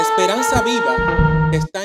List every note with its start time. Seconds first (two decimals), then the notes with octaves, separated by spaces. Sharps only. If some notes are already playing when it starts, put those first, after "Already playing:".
Already playing: A4
0.43 A#4
0.98 D#3
1.08 E3
1.18 D#3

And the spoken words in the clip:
esperanza viva que está